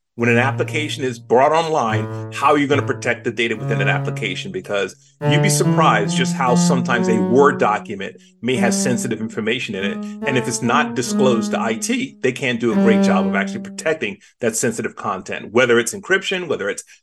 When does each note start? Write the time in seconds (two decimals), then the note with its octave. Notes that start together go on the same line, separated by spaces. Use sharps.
0.22 A#2
1.89 A2
2.72 A2
3.56 C#3
5.22 D3
5.64 E3
6.05 F3
6.47 F3
6.88 F#3
8.55 G3
9.80 G#3
10.22 A3
10.64 A#3
11.05 G#3
12.72 G3